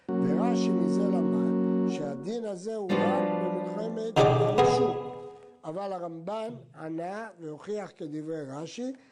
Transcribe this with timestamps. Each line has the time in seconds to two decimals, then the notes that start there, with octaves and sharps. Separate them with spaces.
0.09 F#3 A#3 C#4 F#4
2.89 F3 G3 B3 D4 F4 F#4
4.17 D3 D#4 G4 G#4 D5 D6
4.58 B3 G#4